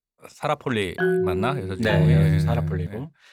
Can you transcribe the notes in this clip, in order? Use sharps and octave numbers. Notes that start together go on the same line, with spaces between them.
F3 F#4
F2 D#3